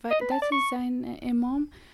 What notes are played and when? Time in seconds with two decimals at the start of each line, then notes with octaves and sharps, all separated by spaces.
0.11 D#5
0.21 B4
0.31 A5
0.42 D5
0.52 C#6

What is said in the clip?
dat is zijn eh, imam.